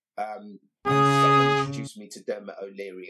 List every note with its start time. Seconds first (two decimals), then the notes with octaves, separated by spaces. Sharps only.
0.87 C#3 G#4 D#6